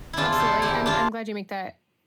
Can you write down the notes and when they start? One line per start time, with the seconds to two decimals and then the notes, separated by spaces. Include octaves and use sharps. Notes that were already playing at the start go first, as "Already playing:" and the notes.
0.13 E2 D4 E4 F4
0.32 C3 A4
0.40 E4 G4
0.52 C3
0.62 E4 G4
0.68 E2
0.86 D4 F4